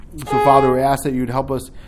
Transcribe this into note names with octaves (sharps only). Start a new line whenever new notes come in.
G#4